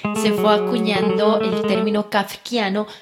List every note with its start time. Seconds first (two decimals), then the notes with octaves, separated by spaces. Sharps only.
0.04 G#3 G#4
0.16 A3
0.27 G#3
0.38 F#3
0.49 F#3
0.95 F#3 A4
1.02 G#3
1.09 F#3
1.18 G#3
1.40 A3
1.52 G#3
1.64 G#3
1.75 A3